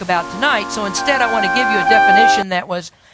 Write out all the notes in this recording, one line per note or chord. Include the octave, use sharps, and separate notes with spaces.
A#3 C#4 F4
G5
C4 D#4 G4 G5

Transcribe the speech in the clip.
about tonight. So instead, I want to give you a definition that was